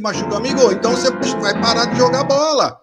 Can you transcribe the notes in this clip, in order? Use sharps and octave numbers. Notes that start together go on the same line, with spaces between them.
E2 D3 F3
G2 F3 C4 E4
G2 F3 C4 F4
C3 E3 A3 C4
F2 E3 G3 C4
C2 C3 E3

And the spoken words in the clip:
machucam, amigo. Então você vai parar de jogar bola.